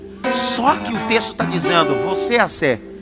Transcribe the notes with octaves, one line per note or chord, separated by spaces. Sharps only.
A#3 B3 C5
G2
G#2 A3
E2
D4 F#4 G4